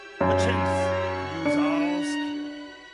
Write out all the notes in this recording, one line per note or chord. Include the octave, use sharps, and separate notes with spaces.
F#2
D4 C#7